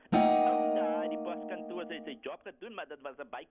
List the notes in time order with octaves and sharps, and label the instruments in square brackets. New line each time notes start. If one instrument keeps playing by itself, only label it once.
[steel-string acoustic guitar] A3 A#3 D#4 D#5 F#5 G5